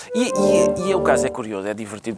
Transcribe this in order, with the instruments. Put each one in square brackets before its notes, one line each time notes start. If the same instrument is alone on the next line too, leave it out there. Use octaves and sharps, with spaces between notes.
[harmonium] B4
D#2 D3 G3 C5
D#2 D3 G3 D5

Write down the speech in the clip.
E, e, e, o caso é curioso, é divertido.